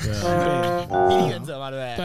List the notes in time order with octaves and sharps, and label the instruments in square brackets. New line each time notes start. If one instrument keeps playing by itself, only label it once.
[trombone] F3
[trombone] F#2 [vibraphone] F#4 F5 G5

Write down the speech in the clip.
对啊，对，比例原则嘛，对不对？